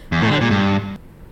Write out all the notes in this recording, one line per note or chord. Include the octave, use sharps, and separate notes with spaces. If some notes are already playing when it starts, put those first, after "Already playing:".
E2
A2
D3
A#2
G2